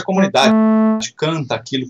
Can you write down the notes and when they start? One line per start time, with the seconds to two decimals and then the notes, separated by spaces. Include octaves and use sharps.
0.17 G3
0.43 A3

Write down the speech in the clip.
a comunidade canta aquilo